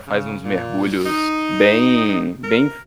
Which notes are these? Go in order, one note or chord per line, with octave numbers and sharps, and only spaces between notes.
C#3
A#2
D#4
A#4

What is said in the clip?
faz uns mergulhos bem, bem